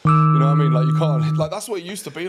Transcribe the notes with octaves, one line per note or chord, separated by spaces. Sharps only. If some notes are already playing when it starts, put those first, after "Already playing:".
D#3 D6 E6